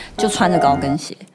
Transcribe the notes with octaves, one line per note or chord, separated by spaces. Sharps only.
G#3 F#5
F3 D#5
F5
F2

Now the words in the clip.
就穿着高跟鞋。